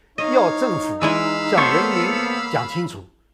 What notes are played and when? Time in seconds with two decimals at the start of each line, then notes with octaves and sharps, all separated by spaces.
0.18 D#4 C#5 D#5 F5
1.02 E3 G#3 E4 F5 B5 E6
1.58 A#3 B3 A4 C5 C#5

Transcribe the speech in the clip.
要政府向人民讲清楚，